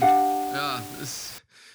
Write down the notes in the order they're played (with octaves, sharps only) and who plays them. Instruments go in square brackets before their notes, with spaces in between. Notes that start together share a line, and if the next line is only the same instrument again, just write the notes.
[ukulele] D4 G4 F5 F#5